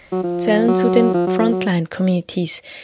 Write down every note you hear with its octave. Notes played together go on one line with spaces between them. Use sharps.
F#3
F3
F#3
F3
F#3
F3
F#3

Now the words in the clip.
zählen zu den Frontline Communities.